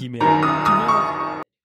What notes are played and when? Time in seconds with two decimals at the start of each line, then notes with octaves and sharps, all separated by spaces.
0.21 F#2 D#3 A#5
0.43 D#6
0.66 D#6
0.88 C#6